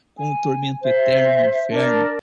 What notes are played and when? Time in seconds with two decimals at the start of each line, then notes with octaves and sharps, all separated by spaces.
0.17 G#5
0.83 C5 E5
1.72 D4 A#4 D5 A5